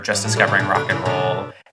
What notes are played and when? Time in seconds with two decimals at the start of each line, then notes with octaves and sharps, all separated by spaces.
0.13 G2
0.25 A2
0.36 B2 D3
0.47 C#3 E3
0.59 B2 D3
0.75 B2 D3
0.90 C#3 E3
1.06 B2 D3